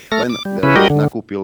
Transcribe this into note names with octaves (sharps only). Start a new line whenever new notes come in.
A3 A4 F6 A#6
D6
G3
C#3 C#4 E4 B4
G3 F#4 G4 A#4 D#5
D3